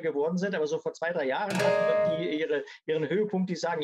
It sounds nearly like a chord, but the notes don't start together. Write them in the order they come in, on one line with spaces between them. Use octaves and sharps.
E3 A#3 G#3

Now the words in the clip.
geworden sind, aber so vor zwei, drei Jahren hatten die ihre, ihren Höhepunkt, die sagen,